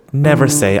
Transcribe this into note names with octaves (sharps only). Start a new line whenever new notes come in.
E3
D3